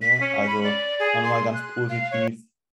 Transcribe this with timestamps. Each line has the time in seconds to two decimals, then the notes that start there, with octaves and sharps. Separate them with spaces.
0.02 B6
0.20 C#4
0.47 B5
0.64 D5
0.99 G#4
1.24 C6
1.54 F#6
1.89 F5
2.11 C#5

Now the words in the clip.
Ne? Also auch nochmal ganz positiv